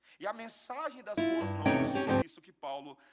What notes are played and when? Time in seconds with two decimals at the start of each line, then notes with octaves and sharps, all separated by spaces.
1.17 E4 F4
1.41 G2
1.65 E2 C3 A3 C#4 D#4 G5
1.95 C#4 G4
2.07 D2 G#2 F3 C4 G4 G5